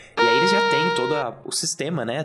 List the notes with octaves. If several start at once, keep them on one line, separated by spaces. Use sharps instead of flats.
A#4